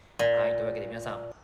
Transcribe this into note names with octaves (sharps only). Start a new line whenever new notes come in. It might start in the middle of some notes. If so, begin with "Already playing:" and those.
A#2